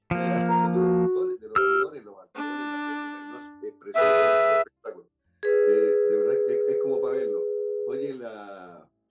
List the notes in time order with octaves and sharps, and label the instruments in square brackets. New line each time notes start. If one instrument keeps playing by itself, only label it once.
[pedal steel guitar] F3 A#3
[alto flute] A#5
F#4
[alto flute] G4 [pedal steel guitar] E6 F6
[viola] D4
[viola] G#4 B4 [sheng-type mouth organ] E5
[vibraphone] G#4 B4